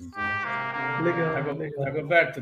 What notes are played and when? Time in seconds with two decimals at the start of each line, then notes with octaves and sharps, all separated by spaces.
0.15 G#2 G4
0.45 C3 A#3
0.73 D3 A#3
1.03 A#3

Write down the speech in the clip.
entendeu? Legal, legal.